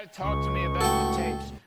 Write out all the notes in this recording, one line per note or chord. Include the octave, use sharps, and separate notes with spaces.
C#2 G#3 C#6
A2 F#4 A4 G5